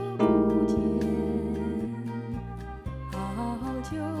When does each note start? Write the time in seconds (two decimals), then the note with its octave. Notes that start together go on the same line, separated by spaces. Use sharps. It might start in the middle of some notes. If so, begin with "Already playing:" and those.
0.19 G#3 A3 D#4 E4 G4 A#4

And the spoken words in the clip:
不见，好久